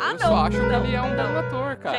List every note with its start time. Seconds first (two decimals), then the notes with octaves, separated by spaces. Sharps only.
0.22 B1 B2 G#3 A#4
0.54 B4
0.63 A#4
1.03 C#5
1.10 B4
1.18 A#4
1.25 B4